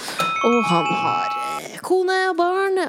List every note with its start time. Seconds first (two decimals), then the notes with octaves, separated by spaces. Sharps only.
0.19 E6 D#7
0.36 C#7
0.41 C#6
0.53 D#7
0.64 G#5
0.69 F#7
0.85 G#5 E7
1.07 E6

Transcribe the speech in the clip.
Og han har eh, kone og barn.